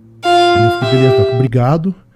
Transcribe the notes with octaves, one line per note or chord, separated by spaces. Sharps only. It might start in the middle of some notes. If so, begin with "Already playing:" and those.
F4 F5
G4 E5